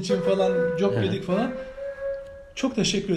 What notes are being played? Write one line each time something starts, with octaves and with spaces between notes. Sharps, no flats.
B4
B4
B4
C5
C#5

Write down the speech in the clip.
için falan, Hı. yedik falan. Çok teşekkür